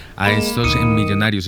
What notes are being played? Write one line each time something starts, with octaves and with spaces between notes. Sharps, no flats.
G#3 A#3 B5 E7
D2 B2 D#3 D#6 C#7 D#7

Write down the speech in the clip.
a estos eh, millonarios.